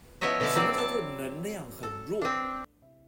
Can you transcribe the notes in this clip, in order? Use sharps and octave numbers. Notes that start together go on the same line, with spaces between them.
F3 B3 E4 C#5 D#5 E5
B2 D3 F3 E4 A4 A5
F#3 C4 D5
A5
A4
C4 D4